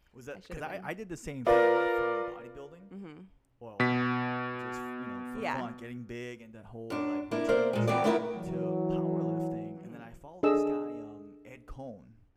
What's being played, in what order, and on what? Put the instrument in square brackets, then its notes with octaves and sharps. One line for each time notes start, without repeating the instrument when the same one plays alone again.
[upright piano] F4 B4 D5 [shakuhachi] A#4
[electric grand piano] B2 B6
[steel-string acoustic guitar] F#2 D4
A#3 D4 E4
A#3 A#4 C5 D5 E5
A#2 G#3
E3 B3 C4 F#4 D5
A3 B3 D#4 E4 A4 A#4
[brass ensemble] E3 F#3
[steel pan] D4 G#4 A4 D#5 E6